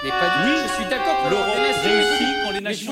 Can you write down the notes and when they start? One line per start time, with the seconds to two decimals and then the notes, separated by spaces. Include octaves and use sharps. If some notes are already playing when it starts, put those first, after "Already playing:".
Already playing: D5
0.09 F#4
0.38 C#5
0.67 C#5
0.96 G4 C5
1.25 F5
1.55 G#4
1.83 G#4 F#5
2.13 G5